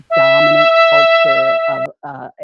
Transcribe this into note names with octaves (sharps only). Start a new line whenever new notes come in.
E5